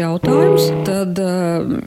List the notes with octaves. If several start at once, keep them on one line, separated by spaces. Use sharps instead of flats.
D#3 F#3 G#4 B4